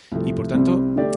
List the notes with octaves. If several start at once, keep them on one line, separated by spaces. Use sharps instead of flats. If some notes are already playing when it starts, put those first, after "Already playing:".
C2 C3 F3 A3
C2 C3 G3 C4
D3 A3 D4 G4 D5